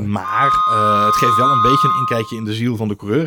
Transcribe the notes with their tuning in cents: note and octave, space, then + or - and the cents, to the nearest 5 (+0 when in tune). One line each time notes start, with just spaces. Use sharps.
C6 +10 D#6 +0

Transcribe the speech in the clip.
Maar het geeft wel een beetje een inkijkje in de ziel van de coureur.